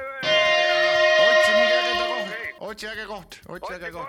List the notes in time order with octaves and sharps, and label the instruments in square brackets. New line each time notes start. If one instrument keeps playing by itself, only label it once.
[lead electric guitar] F4 [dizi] D#5